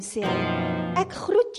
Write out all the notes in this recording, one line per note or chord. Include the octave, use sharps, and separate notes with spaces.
F#2 B2 E3 F3 A#3 C4 D#4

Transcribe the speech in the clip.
sê hy: "Ek groet